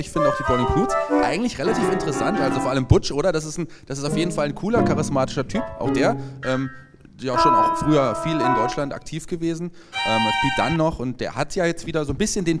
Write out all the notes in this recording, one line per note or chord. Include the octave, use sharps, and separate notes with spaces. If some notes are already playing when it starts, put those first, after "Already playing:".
C#5 D5 C6 D6
G6
E5 A#5 B5 D#6
G4
D5 E5 A5 E6
D4 F#4 B4
D#3 F3 F#3 E4
C3 F#3 F#4 G#4
C4 C#4 F4
G#2 C#3 F3 G5
B4 E5 G5
D#3 G#3
G2 B2 A#3 F4 C#5 B5
C#5 E5 A5 B5
C3 C#4 G#4
E6 F6 G6 G#6 A#6
D#4 E4 D#5
E4 F#4
G5 A#5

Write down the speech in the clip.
Ich finde auch die Brawling Brutes eigentlich relativ interessant. Also vor allem Butch, oder? Das ist, ein, das ist auf jeden Fall ein cooler, charismatischer Typ. Auch der. Ähm, ja schon auch früher viel in Deutschland aktiv gewesen, ähm, als Pete Dunn noch und der hat ja jetzt wieder so ein bisschen den